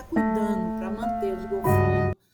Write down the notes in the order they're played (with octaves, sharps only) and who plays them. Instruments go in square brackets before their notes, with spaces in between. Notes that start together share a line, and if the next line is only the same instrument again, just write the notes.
[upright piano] A3 A#6
[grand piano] F5
[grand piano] C#2 F#4 B5 [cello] G2 D#5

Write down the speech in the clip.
cuidando para manter os golfinhos